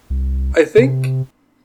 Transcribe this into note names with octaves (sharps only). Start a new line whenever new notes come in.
C2
C3